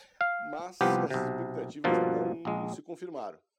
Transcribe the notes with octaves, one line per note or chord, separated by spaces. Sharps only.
F5
C2 F3 B3 G4
B1 C3
G2 B2 F3 A#3
A#1 G#3